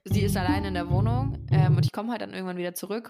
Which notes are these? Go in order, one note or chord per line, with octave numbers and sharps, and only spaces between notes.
D1 G#1 G2
E1 D4
A1 D2 C#3
G#2 B2 D3 D#3